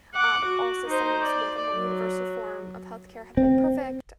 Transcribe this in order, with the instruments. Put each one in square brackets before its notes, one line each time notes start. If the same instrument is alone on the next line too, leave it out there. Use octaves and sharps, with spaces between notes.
[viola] F#5 D6
F#4
D#4 C5
D5
F#3
[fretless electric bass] C4